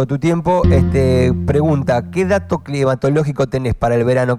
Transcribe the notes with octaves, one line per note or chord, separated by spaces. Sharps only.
F2 F3